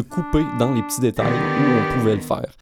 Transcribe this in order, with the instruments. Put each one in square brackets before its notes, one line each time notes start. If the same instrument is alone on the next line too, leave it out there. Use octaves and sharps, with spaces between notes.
[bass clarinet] D4
[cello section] D3 D#3 B3 [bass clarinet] G4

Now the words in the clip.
couper dans les petits détails où on pouvait le faire.